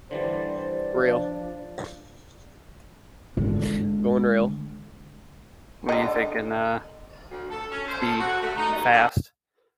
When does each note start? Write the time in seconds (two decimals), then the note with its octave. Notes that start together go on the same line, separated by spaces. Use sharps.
0.11 D3 E3 G3 C5 D5
0.61 D5
0.94 F3 D4
3.37 D3 G#3
5.89 D3 D#4
7.31 D2
7.50 A4
7.71 C#4
7.88 C5
8.01 A4
8.19 F#4
8.42 A3
8.57 D#4
8.76 D#2
8.92 D3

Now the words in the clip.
Real. Going real. What are you thinking? Uh, speed, fast,